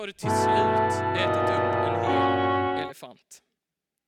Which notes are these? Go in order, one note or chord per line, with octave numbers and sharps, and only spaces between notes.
G2 B2 E3 A3 A5
A#2 D#5
C#4 F#4